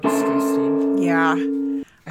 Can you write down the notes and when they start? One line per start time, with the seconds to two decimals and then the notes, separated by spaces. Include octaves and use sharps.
0.04 C#4 A4 A#4 E5 A5 C6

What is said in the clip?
disgusting. Yeah, I